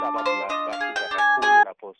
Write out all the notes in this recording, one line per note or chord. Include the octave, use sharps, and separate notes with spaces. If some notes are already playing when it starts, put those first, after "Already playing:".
Already playing: D4
F4
C5
D4 D#5
F5
G#4
G5
D4
G#5
G#4 G#5